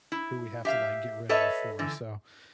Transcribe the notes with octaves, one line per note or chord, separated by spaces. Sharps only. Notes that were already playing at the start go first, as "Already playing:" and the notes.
E4
G4 E5 F5
A4 B4 C#5 D#5 E5
D3 E3